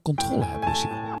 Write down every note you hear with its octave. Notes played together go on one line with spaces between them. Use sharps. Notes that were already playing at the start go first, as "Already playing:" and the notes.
A2 G5
A2
G#5
A3
G#5
A5
A3
A2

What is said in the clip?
controle hebt, Lucia? Ja,